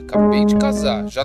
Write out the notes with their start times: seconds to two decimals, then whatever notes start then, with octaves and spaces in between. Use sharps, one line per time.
0.14 G#3